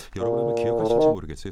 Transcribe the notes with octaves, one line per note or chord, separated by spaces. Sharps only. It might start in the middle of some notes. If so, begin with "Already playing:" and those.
A#2
A2
A#2
D#3